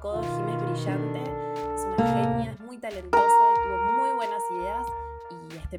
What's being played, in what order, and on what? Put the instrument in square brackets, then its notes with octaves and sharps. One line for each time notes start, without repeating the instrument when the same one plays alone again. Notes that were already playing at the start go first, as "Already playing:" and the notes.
[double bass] B2 D#3 [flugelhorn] F4
[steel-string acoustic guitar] D4 [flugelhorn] A4
[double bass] A2 C3 [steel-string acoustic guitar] A#3
[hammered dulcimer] A#4 A#5